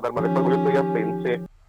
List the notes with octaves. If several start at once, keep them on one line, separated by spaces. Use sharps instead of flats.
D#3 F3 C#4 G4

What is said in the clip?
de arma de fuego, yo todavía pensé